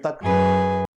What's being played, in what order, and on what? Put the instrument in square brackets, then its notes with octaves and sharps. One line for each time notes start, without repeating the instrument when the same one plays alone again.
[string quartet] F#2 G#4 B4